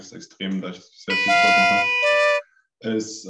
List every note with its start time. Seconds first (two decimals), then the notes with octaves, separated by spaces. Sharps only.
1.10 B4
1.28 F5
2.02 D5